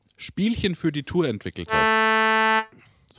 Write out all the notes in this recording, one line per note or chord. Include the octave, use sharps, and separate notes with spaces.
A3